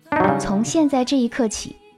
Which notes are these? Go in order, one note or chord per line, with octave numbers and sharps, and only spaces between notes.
C#3 F#3 G3 D4 D#4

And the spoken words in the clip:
从现在这一刻起，